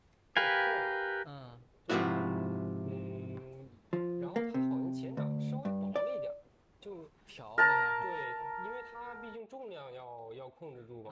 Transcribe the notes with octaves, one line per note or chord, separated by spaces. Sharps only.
G4 A#4 B4 F5 G#5
G#2 C3 D#3 F3 E4 F#4
F3
A#3
C3
D2
G2
D5
A#4 A5 A#5